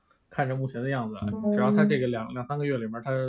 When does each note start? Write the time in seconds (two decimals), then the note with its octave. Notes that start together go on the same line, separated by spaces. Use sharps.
1.22 G#2
1.32 A3
1.43 G#3